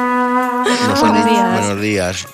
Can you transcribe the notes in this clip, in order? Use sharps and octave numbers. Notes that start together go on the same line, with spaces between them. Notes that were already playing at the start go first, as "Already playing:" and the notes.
Already playing: B3
B3
B3
C#4
D#4
A#3